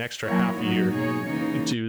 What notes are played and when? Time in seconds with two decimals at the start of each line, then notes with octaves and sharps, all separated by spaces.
0.24 F#3 A#3 E4 A#4 C#5
0.58 G#2 F#3 A#3 D#4 F#4
0.92 B2 A#3 D#4 G#4 C#5
1.26 C#3 E3 A#3 D#4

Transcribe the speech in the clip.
extra half year do